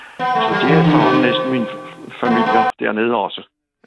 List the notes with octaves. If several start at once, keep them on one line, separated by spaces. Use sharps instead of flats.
B3
A3
G3
E3
D3
B2
B3
A3
B3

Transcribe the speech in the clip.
så det er efterhånden næsten mine familier dernede også.